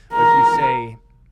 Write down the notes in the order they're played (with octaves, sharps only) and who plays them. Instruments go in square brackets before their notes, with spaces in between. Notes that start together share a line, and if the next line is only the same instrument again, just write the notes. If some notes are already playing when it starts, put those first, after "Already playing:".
[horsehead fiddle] A#4